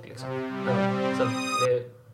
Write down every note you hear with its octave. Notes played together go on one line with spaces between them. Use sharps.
C3
G3
C4
D#6